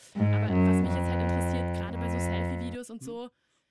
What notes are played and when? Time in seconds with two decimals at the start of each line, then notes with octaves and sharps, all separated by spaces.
0.17 G#2
0.52 F#2
0.88 F2
1.93 F2